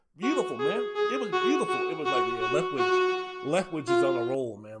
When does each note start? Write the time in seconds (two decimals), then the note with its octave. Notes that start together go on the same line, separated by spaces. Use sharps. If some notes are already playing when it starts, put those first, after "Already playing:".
0.23 F#4
0.59 G#4
0.95 G#4
1.33 F#4
1.69 F#4
2.05 F#4
2.41 F#4
2.78 F#4
3.88 F4